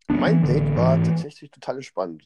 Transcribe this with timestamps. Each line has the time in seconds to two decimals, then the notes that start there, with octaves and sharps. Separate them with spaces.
0.10 D2 B3 D4
0.19 F#3
0.27 E3
0.43 A1 D3
0.77 G#2 E3